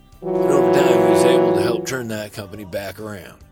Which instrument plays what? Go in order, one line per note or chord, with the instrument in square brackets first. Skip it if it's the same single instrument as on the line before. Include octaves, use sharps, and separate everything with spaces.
[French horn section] E3 F#3 F4